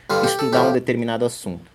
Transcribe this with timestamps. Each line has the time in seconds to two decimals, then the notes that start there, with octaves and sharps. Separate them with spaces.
0.10 G2 D3 G3 F4
0.24 G4
0.39 A4
0.53 A2 F3 G4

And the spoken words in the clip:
estudar um determinado assunto.